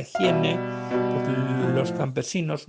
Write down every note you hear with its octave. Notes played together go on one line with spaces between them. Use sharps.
F5
B2 G3 E5
B2 G3
A2 F3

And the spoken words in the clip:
higiene, pues los campesinos